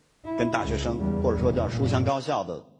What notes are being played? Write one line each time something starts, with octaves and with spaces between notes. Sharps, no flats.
E4
C#2
E2 G3
F1 C3
F#1 A#2